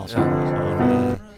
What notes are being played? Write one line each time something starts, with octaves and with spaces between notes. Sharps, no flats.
F1 F2 D3 F3
C2 B2 B3